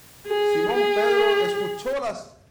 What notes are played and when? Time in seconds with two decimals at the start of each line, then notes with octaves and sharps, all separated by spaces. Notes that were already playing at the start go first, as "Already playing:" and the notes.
0.27 G#4
0.75 G#4